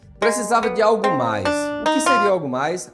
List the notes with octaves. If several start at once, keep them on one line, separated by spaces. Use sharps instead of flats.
G#3
B3
C4
D4
D#4
F4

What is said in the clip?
precisava de algo mais. O que seria algo mais?